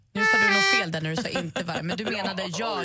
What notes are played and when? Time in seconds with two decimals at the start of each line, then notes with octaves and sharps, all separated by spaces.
0.18 A4
0.49 G4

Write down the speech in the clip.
Nu sa du nog fel där när du sa inte varje, men du menade ja,